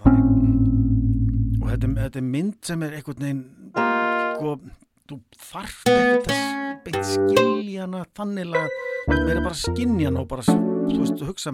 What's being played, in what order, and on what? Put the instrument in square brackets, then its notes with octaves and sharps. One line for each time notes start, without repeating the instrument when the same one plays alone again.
[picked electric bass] G#1 A2 C4 C#4
[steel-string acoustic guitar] A#3 G4 D#5 [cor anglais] F4
[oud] B3
C#4
G2
C5
[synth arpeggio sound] B4 C5 B6
D2 A#3 D4 E4 B4 G6
F2 A#4
F3 A3 C#4 D4 F#4